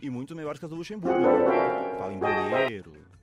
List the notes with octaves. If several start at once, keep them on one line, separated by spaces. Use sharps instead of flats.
C4 F4 G#4 F#5
C4 D4 A4 B4 C5 D5
C#4 F#4 A#4 E5 F5 G5
F#4 G#4 D#5 G5 A5
C5 D#5 E5 G5 A#5